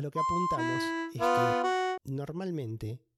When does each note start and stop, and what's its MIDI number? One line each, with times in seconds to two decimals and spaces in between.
0.17 0.55 84
0.57 1.09 64
1.21 1.61 59
1.21 1.61 65
1.63 1.95 66